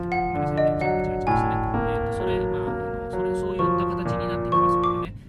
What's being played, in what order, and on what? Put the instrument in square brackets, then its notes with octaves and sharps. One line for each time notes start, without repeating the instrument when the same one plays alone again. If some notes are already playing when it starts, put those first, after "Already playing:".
Already playing: [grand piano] F3
[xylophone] F#5
[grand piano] D3
[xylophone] D#5
[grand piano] F#3 [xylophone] F#5
[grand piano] A2 [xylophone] G#5
[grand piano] A#3
F#3
A#3
F#3
[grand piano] F3 [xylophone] C#6
[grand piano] A#2
[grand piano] F3 [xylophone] C#6
[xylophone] D6